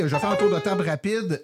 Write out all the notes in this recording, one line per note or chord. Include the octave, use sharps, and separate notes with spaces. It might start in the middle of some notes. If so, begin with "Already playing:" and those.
A5
G5
C#5
G#4